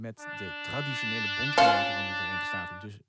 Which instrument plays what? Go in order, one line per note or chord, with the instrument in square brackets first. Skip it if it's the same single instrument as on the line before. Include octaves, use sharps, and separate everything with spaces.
[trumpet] D4
[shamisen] C#4 F4